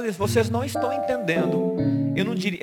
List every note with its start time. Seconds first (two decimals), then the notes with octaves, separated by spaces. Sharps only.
0.21 G2 A#2
0.75 D#4 D5 F5 G5
1.36 F3 F#3 B3 C4 A4 E5
1.78 A#2 D3 C#4 D#4
2.18 F#3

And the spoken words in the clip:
dizendo, vocês não estão entendendo. Eu não, diria,